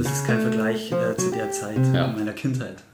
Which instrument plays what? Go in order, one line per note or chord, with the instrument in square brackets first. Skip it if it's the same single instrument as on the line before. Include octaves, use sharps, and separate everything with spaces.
[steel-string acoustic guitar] C#3
A3
F3
F#3
G4
C3